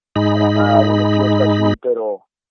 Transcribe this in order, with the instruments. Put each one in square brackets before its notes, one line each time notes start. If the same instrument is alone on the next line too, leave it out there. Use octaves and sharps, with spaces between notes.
[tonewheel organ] G#2 G#3 D#4 B5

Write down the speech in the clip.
para nada. Uno que otro así, pero